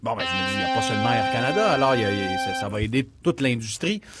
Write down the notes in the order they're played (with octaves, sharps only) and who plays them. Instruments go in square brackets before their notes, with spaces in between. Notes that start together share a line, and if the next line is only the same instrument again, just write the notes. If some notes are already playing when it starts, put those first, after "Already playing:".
[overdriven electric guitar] C4 [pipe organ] G5